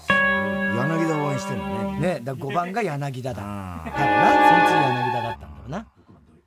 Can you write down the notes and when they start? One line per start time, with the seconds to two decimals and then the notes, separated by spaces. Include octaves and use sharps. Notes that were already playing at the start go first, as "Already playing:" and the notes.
0.10 G3 C#5
3.94 G#2 D4 F#4 G#5 A5